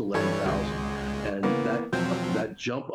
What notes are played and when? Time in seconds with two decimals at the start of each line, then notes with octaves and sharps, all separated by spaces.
0.14 G2 E3 G3 A4 C#5 G#6
0.46 G#1 C#2 G#3
1.43 C#3 E3 A#3 B3
1.92 E1 F3 F#3 C4 G6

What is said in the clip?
eleven thousand, and that that jump